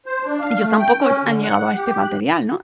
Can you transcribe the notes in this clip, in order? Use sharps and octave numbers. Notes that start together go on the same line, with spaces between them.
C5
D4
F5
A3
G5
C#4
D3
F#5
F#5
G4
F#6